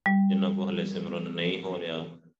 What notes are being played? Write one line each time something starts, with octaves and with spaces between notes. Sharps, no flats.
G3